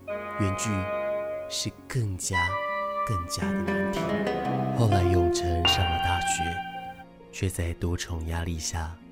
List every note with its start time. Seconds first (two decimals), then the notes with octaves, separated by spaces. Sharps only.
0.08 A#2 G#3 D#5
2.34 B5
2.49 D5
3.42 G3
3.68 G3
3.96 E3
4.09 G#3
4.27 B3
4.45 C2
4.92 F4
5.65 G5 F7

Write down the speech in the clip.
原句是更加、更加的难听。后来永成上了大学，却在多重压力下